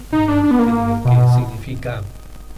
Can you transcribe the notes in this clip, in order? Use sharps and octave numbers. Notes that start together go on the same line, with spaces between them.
D#4
D4
D4
B3
A#3
B2